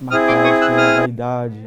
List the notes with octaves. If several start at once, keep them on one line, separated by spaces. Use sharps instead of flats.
C4 E4 G#4 D#6 F6
C6 D6
C#6 D#6
E6 F#6
D#6 F6